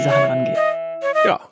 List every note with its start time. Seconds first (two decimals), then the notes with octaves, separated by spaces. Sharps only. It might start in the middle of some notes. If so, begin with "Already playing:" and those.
Already playing: E3
0.09 C#5
0.55 D#5
1.02 C#5
1.14 D#5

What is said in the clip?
Sachen rangehe. Ja,